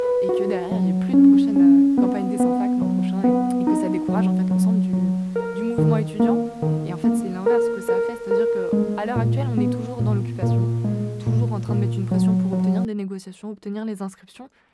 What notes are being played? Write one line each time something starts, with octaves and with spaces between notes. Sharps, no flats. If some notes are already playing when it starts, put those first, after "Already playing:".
Already playing: B4
F#4
F#3
C#4
C#4
B3
B3
F#3
B3
D#4
F#3
F#3
F#3
A#4
D#3
A#3
D#3
A#3
A#4
A#4
A#4
G#3
A#2
B3
A#2
A#2
G#3
A#2
A#2
F#3
F#3